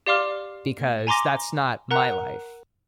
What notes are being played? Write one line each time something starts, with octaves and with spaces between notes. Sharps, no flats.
G4 D5 F5 C6 D6 F6
G#5 A#5 C6 D6 A#6
A#4 F#5 A#5 F#6 F7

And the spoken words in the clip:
because that's not my life,